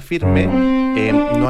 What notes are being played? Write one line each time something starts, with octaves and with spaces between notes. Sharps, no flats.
F#2
C4
D4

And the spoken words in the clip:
firme, no